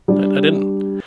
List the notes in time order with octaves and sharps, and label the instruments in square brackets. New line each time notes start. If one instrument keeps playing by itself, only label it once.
[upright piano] G3 D4 G4 D5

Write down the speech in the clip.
I, I didn't